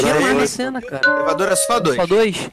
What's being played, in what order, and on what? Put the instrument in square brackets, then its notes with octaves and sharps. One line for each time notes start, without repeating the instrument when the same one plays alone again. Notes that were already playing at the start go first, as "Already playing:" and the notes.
[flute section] D4 C#5 C6 [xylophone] F#6
[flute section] C#5 D#5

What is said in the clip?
Tinha era mais na dois. cena, cara. Elevador é só dois. Só dois?